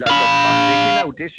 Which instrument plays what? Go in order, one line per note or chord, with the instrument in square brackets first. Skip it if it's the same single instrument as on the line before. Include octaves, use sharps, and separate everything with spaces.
[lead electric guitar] F5 B5